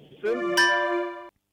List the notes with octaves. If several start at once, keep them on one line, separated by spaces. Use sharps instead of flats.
F4 D5
B5 G6 A6